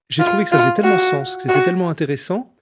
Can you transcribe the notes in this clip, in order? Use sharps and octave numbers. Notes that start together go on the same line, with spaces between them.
F4
F4
F#4
F#4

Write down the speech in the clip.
J'ai trouvé que ça faisait tellement sens, que c'était tellement intéressant.